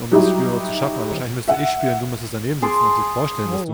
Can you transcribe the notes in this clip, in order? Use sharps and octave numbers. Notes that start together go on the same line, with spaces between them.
F#3 G3 D#4 E4 G4
E5 F#5
G#4 A5 C6 D6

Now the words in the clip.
um das Spiel zu schaffen. Also wahrscheinlich müsste ich spielen, du müsstest daneben sitzen und dir vorstellen, dass oh, du